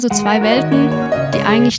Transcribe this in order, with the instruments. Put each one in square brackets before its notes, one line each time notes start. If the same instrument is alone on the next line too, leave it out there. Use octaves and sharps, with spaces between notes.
[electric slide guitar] G#3 [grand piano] F#5
[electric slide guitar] A#4
[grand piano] F#5
[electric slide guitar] F#4 [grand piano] C#5
[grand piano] D#5
[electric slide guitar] D#3
[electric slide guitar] A#3 [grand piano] C#5
[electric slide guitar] F#4 [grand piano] C#5
[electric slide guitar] C#4
[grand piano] D#5
[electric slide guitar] C#3
[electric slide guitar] G#3 [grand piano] C#5
[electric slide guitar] C#3 [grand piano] G#4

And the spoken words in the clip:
so zwei Welten, die eigentlich